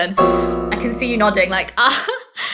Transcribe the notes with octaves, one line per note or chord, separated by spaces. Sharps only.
A#1 B2 C4 C#5 E5 C#6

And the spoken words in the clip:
And I can see you nodding, like, ah.